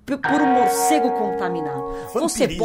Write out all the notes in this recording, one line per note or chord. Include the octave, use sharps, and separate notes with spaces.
C#4 A#4 F#5 A#5 G6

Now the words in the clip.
por um morcego contaminado? Você Vampirismo.